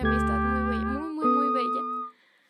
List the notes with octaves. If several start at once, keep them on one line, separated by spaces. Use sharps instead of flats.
D2 A3 G4 G#6
B3 A4 D#6